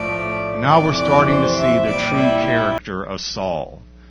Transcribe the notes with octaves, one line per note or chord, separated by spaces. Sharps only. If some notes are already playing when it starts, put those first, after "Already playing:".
Already playing: A2 F3 A3 D5
F2 C3 E3 A3 D5
D5
C5
E5
A#2 G3 D5
E4
E4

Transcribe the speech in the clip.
And now we're starting to see the true character of Saul.